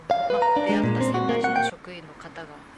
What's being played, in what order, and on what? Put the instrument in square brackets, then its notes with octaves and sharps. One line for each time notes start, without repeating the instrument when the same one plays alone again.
[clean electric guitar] F5
B4
A#5
D4
G#3
A#2
C4
F#4
A#3
F#5
G5